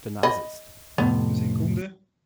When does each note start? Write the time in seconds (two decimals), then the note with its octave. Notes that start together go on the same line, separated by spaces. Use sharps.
0.23 D#5 B5
0.98 F2 A2 C3 B3